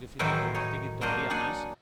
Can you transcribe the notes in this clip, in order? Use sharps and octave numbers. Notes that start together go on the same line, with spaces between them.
A2 D#3 E3 F#3 C5
D#4 C#5
F#3 A#3 D4 C5 D#5
D4 D#4 F#5 G#5